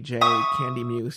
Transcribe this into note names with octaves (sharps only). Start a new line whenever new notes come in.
E5 C#6 D#6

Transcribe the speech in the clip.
Jay, Kandy Muse,